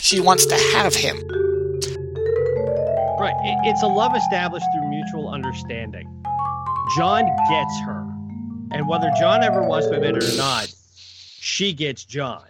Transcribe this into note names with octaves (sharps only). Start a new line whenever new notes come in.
C#3 F#4
G#4
C#3 A4
G#4
A4
F2
G#4
F2
A3
F2
F#4
F2 G4
C#3
C3
F2
F2 A4
A#4
C3 B4
B4
A3 C#5
D5
F2 D#5
E5
F2 G5
G#5
C3 G5
G#5
G#3 G5
F#5
F3 G#5
G5
F3 F#5
G5
F3 A5
G#5
F3 G5
F3
F3 F#5
G#3
F3
F2
C3 A#5
F2
F2
F2
C3 G#5
C#6
F2 D6
G2 C6
C#6
G2 C6
F#5
G2 F5
F#5
G#3
A5
D#3 B5
G#3
G2
G2
A#3
A#2
F#3 A#5
G#5
A#2 F#5
F5
A#2 E5
E5
A#3 F#5
D#5
A#2 D5
C#5
A#2 A4
G#4
G3 A#4
E4
C3 F4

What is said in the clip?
She wants to have him. Right. It's a love established through mutual understanding. John gets her. And whether John ever wants to admit it or not, she gets John.